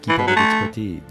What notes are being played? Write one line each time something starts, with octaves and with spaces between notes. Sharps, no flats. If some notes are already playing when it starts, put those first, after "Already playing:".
E3
B2
F#3
A3